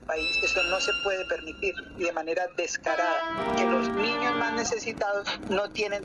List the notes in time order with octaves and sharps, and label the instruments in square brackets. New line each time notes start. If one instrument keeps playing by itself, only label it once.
[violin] E6
F6
[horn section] E4
A#3 G4
C#3 D4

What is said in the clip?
país. Eso no se puede permitir de manera descarada que los niños más necesitados no tienen